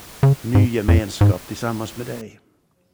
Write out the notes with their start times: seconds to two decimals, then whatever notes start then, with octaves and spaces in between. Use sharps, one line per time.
0.23 C#3
0.55 G#2
0.88 F2
1.21 G#2